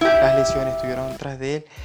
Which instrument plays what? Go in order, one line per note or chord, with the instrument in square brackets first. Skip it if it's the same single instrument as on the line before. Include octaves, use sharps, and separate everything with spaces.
[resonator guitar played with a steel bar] E4 G4